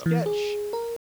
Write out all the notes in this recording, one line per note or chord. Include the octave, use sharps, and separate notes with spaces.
E3
G#4
A#4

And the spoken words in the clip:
episode. sketch.